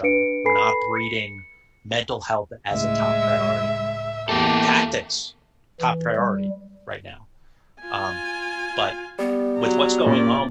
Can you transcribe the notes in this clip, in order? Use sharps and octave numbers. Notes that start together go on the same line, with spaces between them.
D4 B4 C#7 D7
A4 B4 G#5 B5 C7
C#7
C#2 A2 G#3 E5
E2 A#3 G4 A4
E3
G3
F4 G#5
G3 B3
F#3 A#5
A#2 C#4 D5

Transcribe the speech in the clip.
other. We're not breeding mental health as a top priority. Tactics, top priority right now. Um, but with what's going on